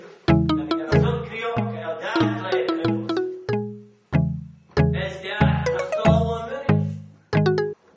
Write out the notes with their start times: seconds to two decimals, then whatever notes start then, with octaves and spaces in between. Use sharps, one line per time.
0.28 E2 C#3 E3 G#3 E4
0.49 D#4
0.71 E4
0.92 E2 C#3 E3 G#3 G#4
1.57 A#2 G#3
2.16 E4
2.20 A#2 G#3 D#4
2.52 F#4
2.68 E4
2.84 A#2 G#3 E4
3.09 E4
3.17 F#4
3.49 A#2 G#3 G#4
4.13 E2 C#3 E3 G#3
4.77 E2 C#3 E3 G#3 G#4
5.40 E2 C#3 E3 G#3
5.66 B4
5.79 C#5
5.92 D#5
6.05 E2 C#3 E3 G#3 E5
6.69 G#2 D#3 G#3
7.33 G#2 D#3 G#3 G#4
7.46 F#4
7.58 G#4